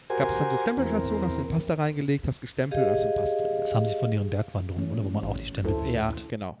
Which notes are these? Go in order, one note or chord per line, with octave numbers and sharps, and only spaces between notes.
F#4 G4 A#4 C5 G#5
E2 C4 A#4
G4 G#4 D#5 F5
E3 A3 C#4
A1
D2 E4 A4 C5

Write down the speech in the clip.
Gab es dann so Stempelstationen, hast den Pass da reingelegt, hast gestempelt, hast einen Pass drin. Das haben sie von ihren Bergwanderungen, oder? Wo man auch die Stempel Ja, befindet. genau.